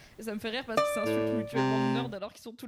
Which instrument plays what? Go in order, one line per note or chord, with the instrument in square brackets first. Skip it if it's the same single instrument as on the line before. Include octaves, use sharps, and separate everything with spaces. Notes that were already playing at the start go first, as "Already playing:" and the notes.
[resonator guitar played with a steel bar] D5
[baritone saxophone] A2
C3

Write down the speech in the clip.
Et ça me fait rire parce qu'ils s'insultent mutuellement de nerds alors qu'ils sont tous